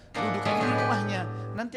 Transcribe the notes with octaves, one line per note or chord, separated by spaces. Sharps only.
G#2 A#3 D4 E4 F#5
B2 G#3 A3 B3
A2 F#3 G#3 D4 G4
G4 B4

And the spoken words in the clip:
duduk aja di rumahnya. Nanti